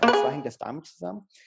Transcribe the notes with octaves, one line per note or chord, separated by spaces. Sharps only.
A#3
B4
G#4